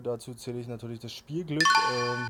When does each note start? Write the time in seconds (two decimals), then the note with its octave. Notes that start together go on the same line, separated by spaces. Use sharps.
1.61 A6
1.65 C#6
1.70 F#6
1.75 A5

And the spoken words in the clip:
dazu zähle ich natürlich das Spielglück, äh,